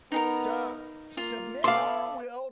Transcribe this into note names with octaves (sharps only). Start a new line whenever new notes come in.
B3 D#4 G#4 A#4
A#3 F4
B3 A4 D5 E5 F5 C6